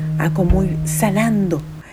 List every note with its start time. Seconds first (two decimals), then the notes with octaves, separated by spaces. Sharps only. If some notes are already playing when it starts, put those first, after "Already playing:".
Already playing: D#3
0.49 D#3